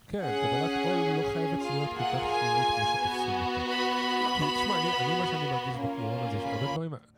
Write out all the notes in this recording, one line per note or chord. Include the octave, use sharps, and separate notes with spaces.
C#4 G#4 F#5
A#3 F4 G#4 F5
F#5
G#5
B3 F#4
B5
B3 F#4
A#3 C#4 F4
B5